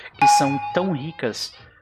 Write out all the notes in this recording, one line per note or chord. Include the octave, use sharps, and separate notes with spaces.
G#5